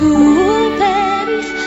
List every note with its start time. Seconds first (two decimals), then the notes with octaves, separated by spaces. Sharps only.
0.15 D4
0.21 C5
0.27 G4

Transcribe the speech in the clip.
superów,